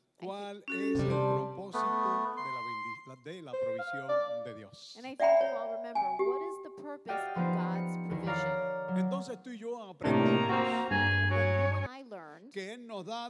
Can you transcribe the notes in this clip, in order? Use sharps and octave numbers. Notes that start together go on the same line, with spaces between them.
C#4 F#4 A4
C3 G3
D5 A5 C6
A3 B3
C6
C5
F5
D5
D5 E5 F#5 G5 A#5 B5
C#5
G5 G#5
G4
F#4 G4 D5 D#5 F5 G5
F3 B3 D#4 C5
C#7
E2 D#3
C#5 D5 F5 A#5
F#3
A2 C3 D#3 A#3 D4 A#5
C4 F#4 C5
G2 G#4
F#3 C#5 G#5